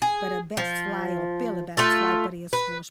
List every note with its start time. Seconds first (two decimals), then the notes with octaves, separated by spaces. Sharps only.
0.02 G#4
0.57 F3
1.77 A3 F4 A4
2.53 B4